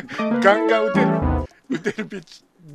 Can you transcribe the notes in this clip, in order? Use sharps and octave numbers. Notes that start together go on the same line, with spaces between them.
A3 D#5 D6
A#3 B4
E4 A4
C#5 F6
E3 G3 A3 C#4 A4
A1 D#2 C3 B3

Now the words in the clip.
ガンガン打てる打てるピッチ